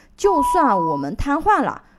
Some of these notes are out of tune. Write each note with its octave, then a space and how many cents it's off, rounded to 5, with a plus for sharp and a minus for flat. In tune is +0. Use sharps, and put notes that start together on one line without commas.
B5 -10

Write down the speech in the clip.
就算我们瘫痪了。